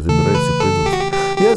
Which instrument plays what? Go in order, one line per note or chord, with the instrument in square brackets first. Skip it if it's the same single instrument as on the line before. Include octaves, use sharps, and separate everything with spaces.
[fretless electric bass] C#3 E3 A3 [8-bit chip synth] A4
[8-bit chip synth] B4
A4
G4
F#4
G4
G4
G4